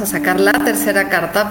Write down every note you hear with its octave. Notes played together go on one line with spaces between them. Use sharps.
D4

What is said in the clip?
a sacar la tercera carta